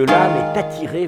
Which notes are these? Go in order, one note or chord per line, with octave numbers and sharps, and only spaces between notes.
D#3 G#3 F4 F5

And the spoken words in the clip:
l'âme est attirée